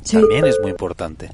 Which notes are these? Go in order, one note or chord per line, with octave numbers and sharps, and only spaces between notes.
A4
C5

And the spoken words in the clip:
También es muy importante.